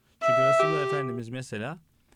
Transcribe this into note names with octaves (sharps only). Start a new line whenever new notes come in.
E5
G4